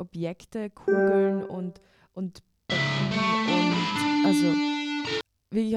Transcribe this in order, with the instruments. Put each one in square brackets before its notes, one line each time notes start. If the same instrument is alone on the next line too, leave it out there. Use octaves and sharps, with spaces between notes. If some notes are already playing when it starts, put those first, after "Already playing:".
[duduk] G3 [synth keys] G4
[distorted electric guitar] C#2 E5
A3
D4
G#2 B5
D4
A4 A#5